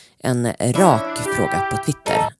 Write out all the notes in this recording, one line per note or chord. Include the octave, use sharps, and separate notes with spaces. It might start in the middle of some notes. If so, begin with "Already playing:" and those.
F3 C#4 D4 E4
D4
G4
G#2 C3 G3 D#4 A4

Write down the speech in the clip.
en rak fråga på Twitter.